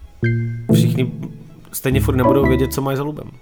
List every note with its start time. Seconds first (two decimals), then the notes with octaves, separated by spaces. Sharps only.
0.23 A#2 G6 C7
0.69 A#2 D3 E3 A3
1.92 C#2 G#2
2.24 D4 E4 C#5 B5
2.42 D2 E4 B6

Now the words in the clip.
všichni stejně furt nebudou vědět, co mají za lubem.